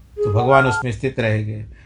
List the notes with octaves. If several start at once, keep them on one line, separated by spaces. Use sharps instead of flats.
G#4
F#5
F6
A5